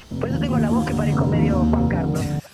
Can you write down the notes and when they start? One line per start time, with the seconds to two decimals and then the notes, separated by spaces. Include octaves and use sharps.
0.11 F1
0.30 D#2
0.52 D#2
0.72 D#2
0.91 D3
1.12 F1
1.33 D#2
1.52 D#2
1.72 F1
1.93 D3
2.14 D3